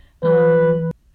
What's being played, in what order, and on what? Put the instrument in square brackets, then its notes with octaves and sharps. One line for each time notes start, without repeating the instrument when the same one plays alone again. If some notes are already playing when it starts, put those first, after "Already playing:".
[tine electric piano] E3 [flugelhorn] B4